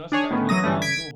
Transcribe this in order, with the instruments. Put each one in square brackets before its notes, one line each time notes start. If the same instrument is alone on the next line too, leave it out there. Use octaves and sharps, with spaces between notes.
[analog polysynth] D4 G#4 C#5
A2 D#3 B3 C#4
E3 F#3 D#6 A#6
G2 E3 G3 A3 C#4
G#6 B6 D7